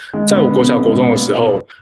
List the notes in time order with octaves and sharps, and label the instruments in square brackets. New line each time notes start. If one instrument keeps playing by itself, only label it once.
[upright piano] D#3 [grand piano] G#3
[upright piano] D3
[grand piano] B3
[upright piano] C#3
[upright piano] B2 [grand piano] B3
[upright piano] C3
[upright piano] C#3 [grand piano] G#3
[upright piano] B2
[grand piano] B3
[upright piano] A#2
[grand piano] B3
[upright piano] B2